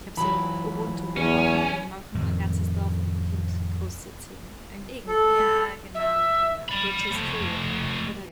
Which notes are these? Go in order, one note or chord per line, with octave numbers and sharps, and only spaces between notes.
E3 F#3 B5
E2 C#4
F2 A2 D#3
A4
E5
D5 B5
F3 A3